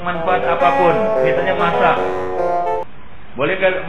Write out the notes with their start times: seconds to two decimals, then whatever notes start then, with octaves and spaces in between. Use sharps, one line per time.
0.14 E3
0.27 G2
0.42 C3
0.60 C#4
0.89 A3
1.15 C3
1.36 C#3
1.59 G#3
1.73 B3
1.96 F#2
2.38 F3
2.66 A4